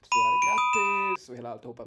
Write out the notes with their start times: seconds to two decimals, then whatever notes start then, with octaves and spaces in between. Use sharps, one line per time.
0.12 B5 D#7
0.42 D7
0.58 D#6
0.73 E7